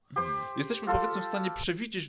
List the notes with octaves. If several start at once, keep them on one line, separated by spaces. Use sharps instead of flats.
G4 C5
F4 A4 C6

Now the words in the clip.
Hmm. Jesteśmy powiedzmy w stanie przewidzieć